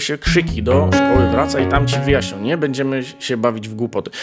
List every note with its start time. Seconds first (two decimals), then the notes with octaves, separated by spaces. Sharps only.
0.27 E3
0.48 E2
0.71 F#2
0.92 C#4
1.15 F#2
1.25 E2
1.59 F#2
1.75 B2
1.92 C#3
2.09 F#2